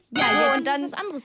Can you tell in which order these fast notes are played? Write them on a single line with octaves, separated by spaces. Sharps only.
F#5 G5 G#4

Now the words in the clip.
Ja, so, jetzt und ist dann was anderes.